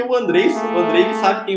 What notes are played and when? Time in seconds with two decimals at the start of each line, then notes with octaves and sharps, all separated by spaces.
0.21 A#3 G#4 E5
0.55 A3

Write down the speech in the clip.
o Andrei, o Andrei que sabe quem